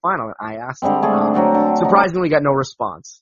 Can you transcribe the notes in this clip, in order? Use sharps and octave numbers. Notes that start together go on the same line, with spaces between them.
D3 G3 G#3 C4
A3 G#4 D5
F#3 C4 F#4 A4
D3
D#4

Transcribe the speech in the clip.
final? And I asked it. Um, surprisingly got no response.